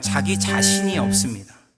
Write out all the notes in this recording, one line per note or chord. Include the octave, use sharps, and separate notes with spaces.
G2
G3
G2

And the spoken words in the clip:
자기 자신이 없습니다.